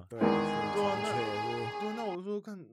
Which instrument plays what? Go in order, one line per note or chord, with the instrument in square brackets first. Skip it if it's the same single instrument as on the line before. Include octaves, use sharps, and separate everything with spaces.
[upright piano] E2 D#3 G#3 [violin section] G#4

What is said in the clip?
哦、对，所以对啊，那对，对，那我说看，